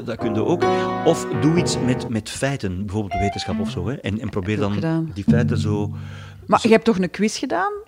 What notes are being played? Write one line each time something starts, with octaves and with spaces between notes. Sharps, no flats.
A1 F4
F#3 B3 F#4
D#2
F1 B2
F5
G5
A3
C3
G2 D3 A3 A#3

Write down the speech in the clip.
dat kun je ook. Of doe iets met, met feiten, bijvoorbeeld wetenschap of zo. Hè. En, en probeer dan gedaan. die feiten zo... Maar je hebt toch een quiz gedaan?